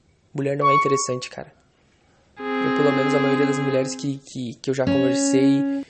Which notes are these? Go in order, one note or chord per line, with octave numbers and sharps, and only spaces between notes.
C#6
C4 G#4
C#4